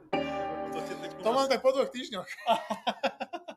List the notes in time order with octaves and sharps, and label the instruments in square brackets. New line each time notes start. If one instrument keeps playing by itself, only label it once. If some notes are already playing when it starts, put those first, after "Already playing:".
[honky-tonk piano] D#2 C#4 G4 D5 D7 F7